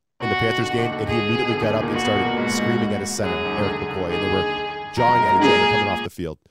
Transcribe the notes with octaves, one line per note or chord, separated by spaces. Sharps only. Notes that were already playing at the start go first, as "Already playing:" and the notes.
B2 F#4
D#3
D3
D#2 D#3
D3
G#4
B2
B2
D3
D#2 D#3
A#2 A#3
B2 B3 F#4
B2 B3
A#2 A#3
A#2 A#3
G#2 G#3 F#4
G#2 G#3
F#2 F#3 G#4
D#2 D#3
D3
D3
D3
D3
D#2 D#3 G#4
F2 F3 A#4
F#2 F#3
G#2 G#3
A#2 A#3
A#2 A#3 G#4